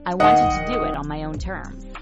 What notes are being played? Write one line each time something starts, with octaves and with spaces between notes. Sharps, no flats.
D#2 D#5 F#5